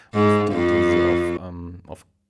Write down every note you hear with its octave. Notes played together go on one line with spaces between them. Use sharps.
G#2
F2